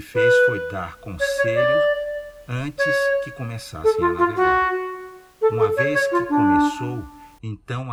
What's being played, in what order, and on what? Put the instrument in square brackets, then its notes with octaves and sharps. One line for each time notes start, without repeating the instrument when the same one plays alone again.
[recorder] B4
C#5
C#5
D5
C#5
A4
F4
F4
F#4
A4
A4
C#5
C#5
F4
D4